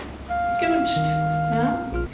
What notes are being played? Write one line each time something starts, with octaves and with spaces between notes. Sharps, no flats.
F5
D#3
A#1 F4 F6